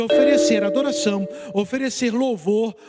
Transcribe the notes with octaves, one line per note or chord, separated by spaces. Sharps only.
D#4 F4 A4 D5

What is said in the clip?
oferecer adoração, oferecer louvor